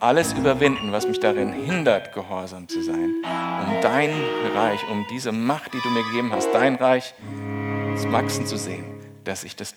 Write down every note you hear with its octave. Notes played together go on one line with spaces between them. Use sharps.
A1
C2
C#6
F7
F#4
F#4
G#1
C#3
G6
G7
E4
F2 E4 G#5
A#4 E5
D#3 F#4 A#5
B4
B5 D6 D#6 G#6 A6
C#4 D4 E4 F#4 A#4 C5
G#2 C#3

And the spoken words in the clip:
alles überwinden, was mich darin hindert, gehorsam zu sein, um dein Reich, um diese Macht, die du mir gegeben hast, dein Reich wachsen zu sehen, dass ich das